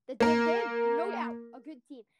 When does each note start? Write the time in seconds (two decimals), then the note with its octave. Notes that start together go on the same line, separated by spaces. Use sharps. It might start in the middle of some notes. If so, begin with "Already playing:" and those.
0.20 A#3 A#4